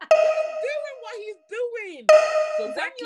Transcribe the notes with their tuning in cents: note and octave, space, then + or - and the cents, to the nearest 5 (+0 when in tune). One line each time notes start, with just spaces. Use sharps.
D#5 +5
D#5 -15